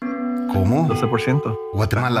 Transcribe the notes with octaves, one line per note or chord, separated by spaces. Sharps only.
B3 C#4
F#4 A4 G5